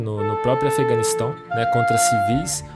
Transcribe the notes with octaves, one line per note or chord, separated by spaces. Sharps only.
A4
F5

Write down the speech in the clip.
no, no próprio Afeganistão, né? Contra civis,